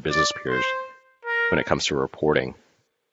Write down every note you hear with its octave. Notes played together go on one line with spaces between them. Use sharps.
D5
C5
A#4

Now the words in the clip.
business peers when it comes to reporting.